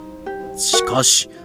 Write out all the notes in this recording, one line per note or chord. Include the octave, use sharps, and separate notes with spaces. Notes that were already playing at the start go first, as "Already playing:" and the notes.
Already playing: D#4
G4
F#4 A#4 F#5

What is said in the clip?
しかし